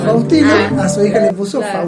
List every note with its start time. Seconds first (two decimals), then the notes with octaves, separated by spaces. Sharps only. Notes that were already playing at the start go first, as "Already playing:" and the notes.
Already playing: D3 G3
0.27 G2
0.70 D3 A3 D4
1.14 E5